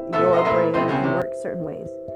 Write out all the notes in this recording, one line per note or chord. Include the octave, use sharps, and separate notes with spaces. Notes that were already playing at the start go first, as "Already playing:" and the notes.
B1 A3 B3 A4 E5 E6
D#5 E5 F#5 A#5 C6
A#2 A3 F4 B4 E5 C6
B2 A3 C4 D#4 C6
C#2 C#3 B3 C4
C3 F#3